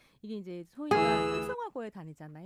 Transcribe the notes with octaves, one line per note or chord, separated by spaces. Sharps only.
D2 E3 G#4 E6